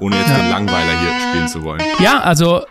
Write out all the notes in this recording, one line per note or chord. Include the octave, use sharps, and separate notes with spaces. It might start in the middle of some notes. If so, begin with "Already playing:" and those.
A#3
B3
D#4
F#4
G#4